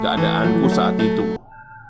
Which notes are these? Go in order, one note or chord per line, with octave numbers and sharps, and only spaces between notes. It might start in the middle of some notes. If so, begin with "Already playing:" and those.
Already playing: A3
E3
F#3 A3
E3
F#3
A3
A3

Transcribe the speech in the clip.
keadaanku saat itu.